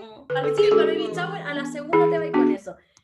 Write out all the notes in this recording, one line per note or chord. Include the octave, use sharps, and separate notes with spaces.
D3 B4
A4
G#4
G#3 C#4 F#4 A4
E3
B3 D4
E3 E4 G#4
B3 D4 F#4